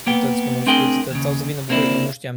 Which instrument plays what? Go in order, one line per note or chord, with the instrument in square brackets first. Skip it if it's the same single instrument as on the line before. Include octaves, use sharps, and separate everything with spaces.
[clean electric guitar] A#3 B3 G5
A3 C4 D4 G#4 A#4 G5
D#2 C#3
C3 A#3 C4 D4 E4